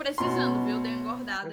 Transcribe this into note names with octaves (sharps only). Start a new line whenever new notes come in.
B2 C#4 C6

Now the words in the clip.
precisando, viu? Dei uma engordada.